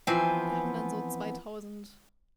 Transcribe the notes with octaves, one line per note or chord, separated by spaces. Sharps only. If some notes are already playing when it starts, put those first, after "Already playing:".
E3 F3 B3 C4 G#5